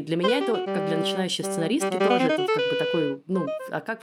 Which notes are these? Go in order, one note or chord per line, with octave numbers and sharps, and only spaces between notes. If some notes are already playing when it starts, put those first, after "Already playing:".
C5
B4
G4
F#4
G3
G3
G3
F#3
G3
B3
C4
D#4
F#4
A4
B4
C5
D#5
C5